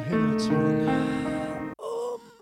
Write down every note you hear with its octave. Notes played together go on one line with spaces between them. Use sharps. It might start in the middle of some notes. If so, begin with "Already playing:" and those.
Already playing: D#4
A3
D#3
C4
D#4